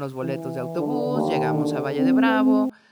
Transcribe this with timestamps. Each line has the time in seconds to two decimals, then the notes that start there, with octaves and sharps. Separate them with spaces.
0.23 E3
0.79 D3
1.14 D#2
1.54 D3
1.98 C4
2.27 C4